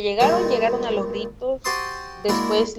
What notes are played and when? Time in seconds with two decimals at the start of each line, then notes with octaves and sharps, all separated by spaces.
0.20 C#2 G2 A#2 D#3 G#3
1.65 F#4 G4 C5 A5 C6 D#6
2.29 G#3 A#3 D4 E4 F#4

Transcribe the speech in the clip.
llegaron, llegaron a los gritos, después